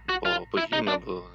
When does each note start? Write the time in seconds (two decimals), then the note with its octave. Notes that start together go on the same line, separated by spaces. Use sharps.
0.09 F#4
0.25 F4
0.57 E4
0.73 D#4
0.88 D4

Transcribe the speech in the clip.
bo, bo zimno, bo